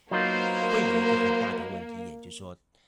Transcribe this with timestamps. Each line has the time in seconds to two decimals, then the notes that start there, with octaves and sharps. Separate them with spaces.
0.11 F#3 A#3 B3 D#4 F4 C5